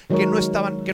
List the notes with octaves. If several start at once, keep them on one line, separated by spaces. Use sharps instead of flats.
D#3 F#3 G#3 D#4 A#4 C#5